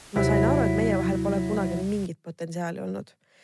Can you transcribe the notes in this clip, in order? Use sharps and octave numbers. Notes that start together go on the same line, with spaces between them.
D#2 C3 F#3 E4 G4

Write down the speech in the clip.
ma sain aru, et meie vahel pole kunagi mingit potentsiaali olnud.